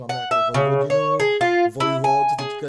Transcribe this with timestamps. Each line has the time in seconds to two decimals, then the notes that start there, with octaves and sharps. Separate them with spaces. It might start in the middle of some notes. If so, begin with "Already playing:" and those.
0.09 F#5
0.31 E5
0.54 C#3
0.90 C#5
1.20 G#4
1.41 F4
1.80 E4
2.04 G#5
2.39 G#4